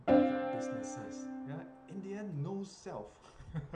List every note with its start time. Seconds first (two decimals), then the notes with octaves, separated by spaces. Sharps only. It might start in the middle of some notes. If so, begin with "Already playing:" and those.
0.08 C4 D4 F5